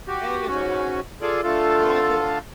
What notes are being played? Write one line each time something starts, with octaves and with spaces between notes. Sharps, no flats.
F#4 G4
G#2 C#4 F#4
F4 G#4 A4 D5
D3 A3 F4 A4